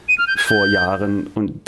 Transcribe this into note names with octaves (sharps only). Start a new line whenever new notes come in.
D#7
F6
G6
G#6
G6